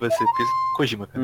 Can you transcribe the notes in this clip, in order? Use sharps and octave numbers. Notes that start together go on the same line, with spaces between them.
E5
B5
A#5
C6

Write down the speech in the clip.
vai ser, porque Kojima, cara.